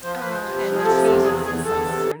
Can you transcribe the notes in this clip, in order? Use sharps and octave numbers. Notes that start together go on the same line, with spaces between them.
F3 C5
F3 B4
C5
C3
B4
F3
G#4
C3 A4
E2 A4
E2 G#4
E2 G#4
E2 A4
C3